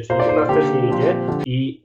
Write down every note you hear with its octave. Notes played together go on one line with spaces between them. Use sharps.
A#2 A#3 C5
D5
C5
C5
D3 A#3 G4
A#2 F3 C4
D3 F3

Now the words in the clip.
czyli u nas też nie idzie. I